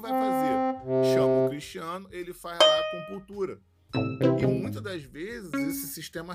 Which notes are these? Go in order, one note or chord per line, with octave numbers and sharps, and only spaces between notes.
C4
C3
D#5
G1 A2 C3 E6
C3 E3 C4 E4
D2 C3 G#3
G#1
C#4 C#7